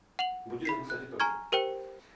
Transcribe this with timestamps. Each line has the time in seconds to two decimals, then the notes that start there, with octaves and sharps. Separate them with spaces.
0.19 F#5 F7 F#7
0.65 B5 B6 C7
0.90 F#6
1.20 G#5 A#5 C#6 F6 G#6
1.52 G4 A#4 C5 G5 C#7